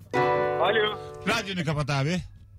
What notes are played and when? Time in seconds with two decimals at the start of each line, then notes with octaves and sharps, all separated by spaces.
0.14 D3 F#4 B4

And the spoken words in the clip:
Alo. Radyonu kapat abi.